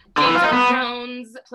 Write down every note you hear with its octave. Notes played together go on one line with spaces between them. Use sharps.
D3
E3
F4
D#4
B3